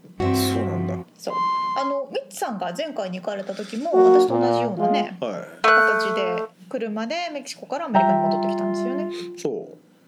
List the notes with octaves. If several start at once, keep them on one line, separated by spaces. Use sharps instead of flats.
G2 E3 C4 F#4 E5
F3
C6
F#3 A#3 F#4
A#2
G#3 F4
A3 F#6
G3 F4 E5 G5 A#5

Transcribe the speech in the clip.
そうなんだ。そうあのミッツさんが前回に行かれた時も私と同じようなねは形で車でメキシコからアメリカに戻ってきたんですよね。い、そう。